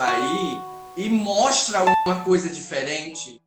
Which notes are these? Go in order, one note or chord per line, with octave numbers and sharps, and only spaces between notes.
F#4
A5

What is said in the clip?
aí e mostra uma coisa diferente.